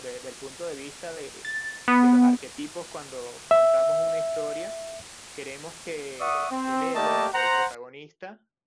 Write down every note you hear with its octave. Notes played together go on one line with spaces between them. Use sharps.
A6
B3
E5
D5 E5 F#5 C#6 D#6
C4
A3 A#3 G4 D5 D#5 A5
C5 F#5 A#5